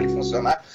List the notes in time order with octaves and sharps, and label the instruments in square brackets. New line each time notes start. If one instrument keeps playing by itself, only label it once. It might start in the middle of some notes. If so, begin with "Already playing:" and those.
Already playing: [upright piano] C#2 F#4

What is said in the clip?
ele funcionar.